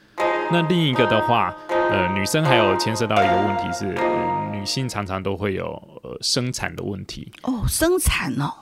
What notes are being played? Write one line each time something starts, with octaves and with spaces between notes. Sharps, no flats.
F3 G#3 D#4
F3 G#3 D#4
F3 G#3 D#4
F3 G#3 D#4
F5
F3 A#3
F3 A#3 D#4